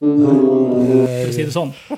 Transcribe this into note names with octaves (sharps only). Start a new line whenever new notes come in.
D3
C#3
C3
C3
B2
C3